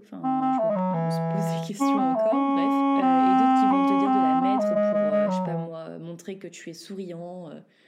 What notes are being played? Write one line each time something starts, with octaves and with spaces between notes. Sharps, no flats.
C4
C4
A3
G#3
F#3
E3
C#4
C4
A3
C#4
C4
C#4
C4
C4
G#3
G#3
G#3
G#3
F#3
E3